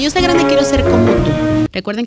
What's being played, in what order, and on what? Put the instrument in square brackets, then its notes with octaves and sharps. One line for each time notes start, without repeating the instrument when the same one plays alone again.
[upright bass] A#2 [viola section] C#4
[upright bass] C#3
F2
[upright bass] F#2 [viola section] F4
[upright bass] G#2
A#2
[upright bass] B2 [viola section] D#4
[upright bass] A#2
A#2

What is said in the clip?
yo sea grande quiero ser como tú. Recuerden